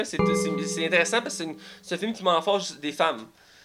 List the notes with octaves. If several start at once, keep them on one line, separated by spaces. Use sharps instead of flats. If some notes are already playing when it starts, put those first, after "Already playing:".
F3 G3 G#4 B4 D6 C7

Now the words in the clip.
C'est intéressant parce que c'est un film qui m'enforge des femmes.